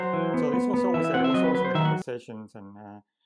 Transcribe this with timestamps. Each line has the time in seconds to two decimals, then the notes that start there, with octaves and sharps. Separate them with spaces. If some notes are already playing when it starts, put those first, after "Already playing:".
Already playing: F#3 C5
0.13 E3
0.34 B3
0.54 B3
0.74 B3
0.94 E3 E5
1.04 E5
1.14 C4 F#5
1.24 E5
1.34 F#3 D#5
1.44 B4
1.54 F#3 B4
1.65 C5
1.75 D#3 E5
1.85 F#4